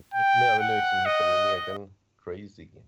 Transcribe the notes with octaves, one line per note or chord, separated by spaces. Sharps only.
G5
F#5
D#5